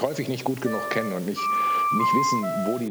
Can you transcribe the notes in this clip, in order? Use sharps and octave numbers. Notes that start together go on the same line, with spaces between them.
D5
D6
C6
E5